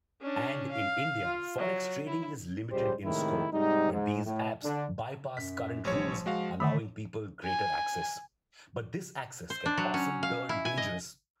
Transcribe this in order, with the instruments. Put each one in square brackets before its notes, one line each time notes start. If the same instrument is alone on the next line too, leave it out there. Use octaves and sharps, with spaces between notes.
[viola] C#4 D4
F5
F4
F#3
E4
[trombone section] C#2 G3 G#3 G4 C5
A2 C3 D#3 G#3 A#3 E4
G#2 C3 G3 D#4
G#2
A2
D3 D4
[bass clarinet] F#2 [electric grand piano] B6
[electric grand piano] A1 G3 C#5 [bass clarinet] F3
[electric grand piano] G#3 F#4 F5
[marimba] D3 D#3 [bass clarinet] A3 [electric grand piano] B5
[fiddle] G#5
[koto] C5
D4
F#3
C#4
F5
E4
G#5
D#5